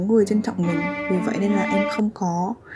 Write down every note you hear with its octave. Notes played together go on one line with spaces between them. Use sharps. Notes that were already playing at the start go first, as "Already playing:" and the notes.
F#2
D4
A3
D4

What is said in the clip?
người trân trọng mình. Vì vậy nên là em không có